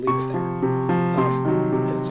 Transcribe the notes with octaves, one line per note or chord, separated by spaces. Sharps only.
C3 C#6
F3
C3
F3
C3 C6
D#3 F#3
C3